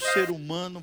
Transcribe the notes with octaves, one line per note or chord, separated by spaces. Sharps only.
C5 D#5 F5